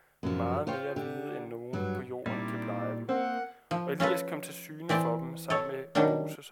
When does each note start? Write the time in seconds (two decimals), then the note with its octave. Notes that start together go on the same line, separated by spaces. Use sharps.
0.23 F#2 C3 F3
0.67 F4 C5 C#5 G5
0.96 D3 G4
1.73 G2 F#3
2.26 A#2 G3 C4 D#4 E4 D5
3.09 A#3 C4 A#4 F#5
3.71 F3
4.00 C#4 F4 A4 B4
4.89 E3 C4 D5 A5
5.50 A4 C#5
5.95 D#3 F#3 G3 C#4 D4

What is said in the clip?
meget mere hvide end nogen på jorden kan blege dem. Og Elias kom til syne for dem sammen med Moses,